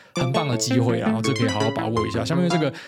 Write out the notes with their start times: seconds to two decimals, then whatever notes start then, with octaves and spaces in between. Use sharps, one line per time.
0.16 F3 D6
0.34 A3 C#6
0.53 A2
0.71 C4
0.89 F3
1.06 A3
1.24 A2 C#6
1.36 C6
1.42 C4
1.49 B5
1.60 C#3 B5
1.79 E3
1.96 F2 C6
2.14 F2
2.33 C#3
2.50 E3 F5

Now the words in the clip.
很棒的机会啊，然后这可以好好把握一下。下面这个